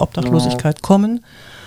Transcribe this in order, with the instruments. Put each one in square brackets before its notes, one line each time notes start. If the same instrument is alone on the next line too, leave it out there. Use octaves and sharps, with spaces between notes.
[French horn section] B2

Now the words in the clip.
Obdachlosigkeit kommen